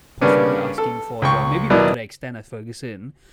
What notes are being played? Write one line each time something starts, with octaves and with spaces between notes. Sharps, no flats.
C#3 G3 A#3 B3 C#4 D4
A4
C#2 G5 C#6
D#2 B2 F#3 A#3 E4 D5